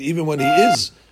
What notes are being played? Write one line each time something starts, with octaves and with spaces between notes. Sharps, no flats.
F5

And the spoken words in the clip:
even when he is